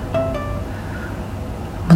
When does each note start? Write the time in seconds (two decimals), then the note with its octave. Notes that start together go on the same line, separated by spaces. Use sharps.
0.14 C3 E5
0.34 D5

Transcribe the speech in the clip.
うん。